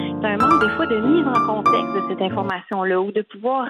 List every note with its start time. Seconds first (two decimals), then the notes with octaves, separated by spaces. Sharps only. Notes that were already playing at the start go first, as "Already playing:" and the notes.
Already playing: G2 D3 F3 A#3
0.40 E2 E3 A3 E6
0.51 D6
0.61 F6
1.03 D3 G3 A#3 E4 A4
1.35 D6
1.66 E3 A#3 C#4 F4 A#4 D6
2.29 A#2 A3 C#4